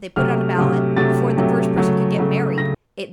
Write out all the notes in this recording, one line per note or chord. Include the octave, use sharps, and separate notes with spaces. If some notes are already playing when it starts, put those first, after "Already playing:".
C3 F#3 A3 F6
C3 F#3 A3
C3 F#3 A3 A6
C3 F#3 A3
C#3 F#3 A3
C#3 F#3 A3
C#3 A#6